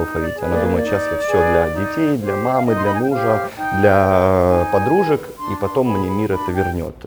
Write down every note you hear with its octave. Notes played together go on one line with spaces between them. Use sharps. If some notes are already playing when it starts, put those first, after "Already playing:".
Already playing: D#4
D5
G#4 B4
D5
D5
D#4
G#4 B4
D#4
G4 C5
F5
D#4 D#5
C6
B5
G#5
G5
G4 C5 F5
D#4 G5
B4
D#4 G#5
B4
D4 C6
C6
G#4 B4 B5
B5
D4 B5
G5